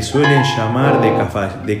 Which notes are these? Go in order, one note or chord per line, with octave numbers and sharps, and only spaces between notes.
F4 G#5 B5
A#2 D#3 C4